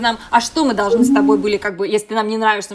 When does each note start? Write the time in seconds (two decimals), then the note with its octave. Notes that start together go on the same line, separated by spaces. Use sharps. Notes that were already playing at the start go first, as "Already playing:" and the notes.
0.90 A#4
0.99 B3
1.07 C#4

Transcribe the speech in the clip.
нам, а что мы должны с тобой были, как бы, если ты нам не нравишься,